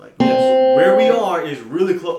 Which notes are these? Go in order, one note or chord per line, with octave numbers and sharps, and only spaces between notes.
C4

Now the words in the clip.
Like, Yes. wh- where we are is really close.